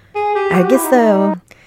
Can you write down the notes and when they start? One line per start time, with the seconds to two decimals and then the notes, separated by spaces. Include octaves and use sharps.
0.15 G#4
0.35 G4
0.55 F#4
0.64 G4
0.75 E4
0.84 D#4
0.94 D#4